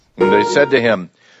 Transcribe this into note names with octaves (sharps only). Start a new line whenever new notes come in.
A#4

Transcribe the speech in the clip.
And they said to him,